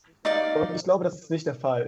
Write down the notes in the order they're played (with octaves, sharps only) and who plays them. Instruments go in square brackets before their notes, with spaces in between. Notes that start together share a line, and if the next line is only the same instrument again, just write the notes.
[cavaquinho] D#4 D5 F5